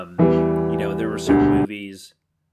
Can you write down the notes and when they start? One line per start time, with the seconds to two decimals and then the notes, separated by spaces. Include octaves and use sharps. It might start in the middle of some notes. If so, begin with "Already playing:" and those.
0.18 E2 E3 G3
1.27 E1 D2 D3 G3